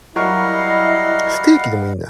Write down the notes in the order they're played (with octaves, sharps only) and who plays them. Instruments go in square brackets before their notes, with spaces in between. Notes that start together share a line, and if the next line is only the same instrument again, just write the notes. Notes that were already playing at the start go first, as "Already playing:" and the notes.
[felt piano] F#3 A#4 C#6 [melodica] G3 F5 F#5 [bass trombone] E4 [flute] D#5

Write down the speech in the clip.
ステーキでもいいんだ。